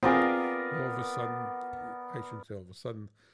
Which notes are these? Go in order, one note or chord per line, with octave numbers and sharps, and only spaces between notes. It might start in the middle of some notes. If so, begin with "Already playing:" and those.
B3 C4 F4 G#4 A#4 D5